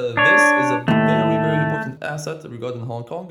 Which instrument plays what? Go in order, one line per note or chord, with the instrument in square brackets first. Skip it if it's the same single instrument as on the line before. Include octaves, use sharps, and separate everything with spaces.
[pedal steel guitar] D4 C#5
[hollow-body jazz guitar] D#2 A2 [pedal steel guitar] A3